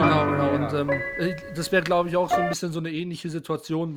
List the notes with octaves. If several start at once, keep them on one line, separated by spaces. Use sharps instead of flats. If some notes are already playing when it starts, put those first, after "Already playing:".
G1 G2 D4 D#6 F#6 D7
C#5 B6
D5 F5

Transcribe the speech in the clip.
Genau, genau. Und ähm, äh, das wäre, glaube ich, auch so ein bisschen so eine ähnliche Situation,